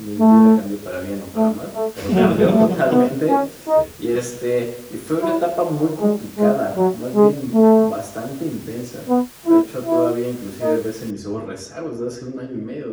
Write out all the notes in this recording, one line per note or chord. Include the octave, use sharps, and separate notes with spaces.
A3
A3
A3
F#3
A3
B3
C#4
D#4
E4
G#3
G#3
F#3
G#3
A3
B3
E4
E4
D#4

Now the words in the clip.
Mi vida cambió para bien o para mal, pero cambió totalmente. Y, este, y fue una etapa muy complicada, más bien bastante intensa. De hecho, todavía inclusive ves en mis ojos rezagos de hace un año y medio